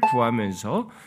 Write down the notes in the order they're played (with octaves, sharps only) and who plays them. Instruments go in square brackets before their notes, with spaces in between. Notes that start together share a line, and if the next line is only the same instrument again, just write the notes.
[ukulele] A5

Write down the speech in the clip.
구하면서